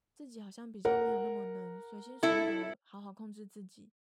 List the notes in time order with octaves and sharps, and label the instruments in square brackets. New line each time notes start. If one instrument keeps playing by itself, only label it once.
[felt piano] A#4 F#5
[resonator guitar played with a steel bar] E4 A4